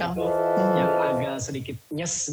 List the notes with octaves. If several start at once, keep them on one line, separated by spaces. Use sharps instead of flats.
E3 F4 A4 C5 D#5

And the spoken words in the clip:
kita tuh mm-hmm. yang agak sedikit nyes